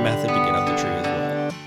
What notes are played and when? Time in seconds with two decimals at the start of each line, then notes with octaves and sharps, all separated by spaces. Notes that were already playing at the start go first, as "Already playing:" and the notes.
Already playing: D3 G3
0.28 B3
0.67 D3
1.04 D3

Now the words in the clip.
method to get up the tree as well.